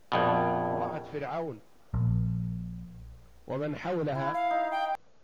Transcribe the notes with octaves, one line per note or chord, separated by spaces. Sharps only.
A#1 F2 B2
A#1
E4
F5
D#4
G5